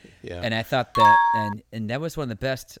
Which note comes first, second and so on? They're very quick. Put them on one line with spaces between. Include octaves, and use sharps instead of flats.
C#6 A#5 G#6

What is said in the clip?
Yeah. and I thought that and and that was one of the best.